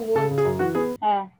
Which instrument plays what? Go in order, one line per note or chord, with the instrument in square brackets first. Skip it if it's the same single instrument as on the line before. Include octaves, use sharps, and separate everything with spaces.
[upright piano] C#3 [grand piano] A4
[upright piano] C#3
[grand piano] G#4
[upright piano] F#2
[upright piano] E3 [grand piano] F#4
[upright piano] B3 [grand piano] G#4